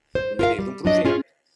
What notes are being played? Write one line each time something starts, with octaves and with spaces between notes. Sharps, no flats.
C5
F4 A#4 F5
G3
F#3 D4 D#5
C#4 F4 G#4